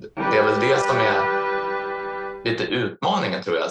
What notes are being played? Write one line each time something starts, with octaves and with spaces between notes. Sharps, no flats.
G3 B4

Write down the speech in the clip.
det är väl det som är lite utmaningen tror jag.